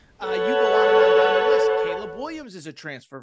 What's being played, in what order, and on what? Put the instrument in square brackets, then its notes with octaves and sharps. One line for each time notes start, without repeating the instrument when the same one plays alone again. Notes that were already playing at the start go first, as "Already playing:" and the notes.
[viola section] A4 B4 C#5 F#5 A5